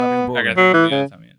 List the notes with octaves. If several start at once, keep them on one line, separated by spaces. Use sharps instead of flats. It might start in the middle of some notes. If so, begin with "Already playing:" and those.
Already playing: B3
F#3
E3
C#3